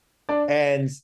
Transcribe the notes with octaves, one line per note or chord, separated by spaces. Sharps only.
D4 D5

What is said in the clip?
And